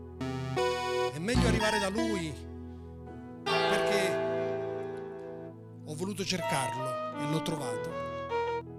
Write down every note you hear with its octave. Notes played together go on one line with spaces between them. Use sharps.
C3
F#4 B4
B1 B2 F3
A5 A#5 G#6
E4
E2 A3 G4
E5 A#5
D#5
D4
B4
C#5
A#4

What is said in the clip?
È meglio arrivare da lui perché ho voluto cercarlo e l'ho trovato,